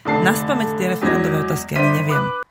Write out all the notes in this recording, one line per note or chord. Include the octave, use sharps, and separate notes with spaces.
F1 D3 A5 C7
E2 F#3 G#3 G#6 A#6
G1 C5 D5 B6 D#7
B4 D6 F#6